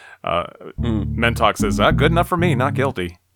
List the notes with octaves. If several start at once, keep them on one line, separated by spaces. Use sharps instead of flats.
D2 A2
F#1 G#2 G#3 C#4
B1 B2 E3 A#3
G#2 C#3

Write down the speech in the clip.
Uh, Mentok says, ah, good enough for me, not guilty.